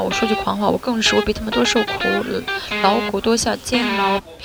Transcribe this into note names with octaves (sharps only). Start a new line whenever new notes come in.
G4
G#4
A#4
G#4
G#4
G4
F4
G4
G#3
A#3
G#3
G3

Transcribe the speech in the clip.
我说句狂话，我更是我比他们多受苦，劳苦多下监牢，